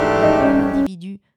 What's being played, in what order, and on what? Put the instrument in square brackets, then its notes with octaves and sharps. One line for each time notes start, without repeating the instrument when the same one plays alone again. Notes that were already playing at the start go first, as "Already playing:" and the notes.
Already playing: [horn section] G#2 E3 A3 D4 G4
[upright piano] D#4
C#4
C#4